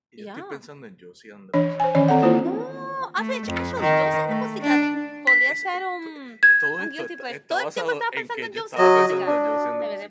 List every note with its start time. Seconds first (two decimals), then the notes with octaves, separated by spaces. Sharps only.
1.54 E3 D4 C#5
1.80 C5 G#5
1.95 D#3 E3 C#4 C#5 D5
2.08 C4 A4 F#5
2.22 A#3 E4 F4 C5
3.16 A3
3.46 F2
3.80 D#3
4.28 A3
4.62 D4
5.27 B6
6.43 G#6
8.78 F#3 F#4 D#5
9.28 D4